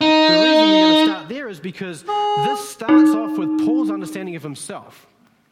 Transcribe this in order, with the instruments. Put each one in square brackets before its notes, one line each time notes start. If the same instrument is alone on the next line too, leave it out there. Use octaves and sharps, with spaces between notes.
[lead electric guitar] D#4
[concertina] G#4
[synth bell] D#4